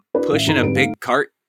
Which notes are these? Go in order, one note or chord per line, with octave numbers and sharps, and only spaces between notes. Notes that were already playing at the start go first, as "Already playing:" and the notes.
D4 E4 F#4 A#4 B4 D5
A1 E5
G1 D#4 E4 A4 A#5
F2 G#2 D3 G3 B4 D7
A3 D#4 F5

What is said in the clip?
pushing a big cart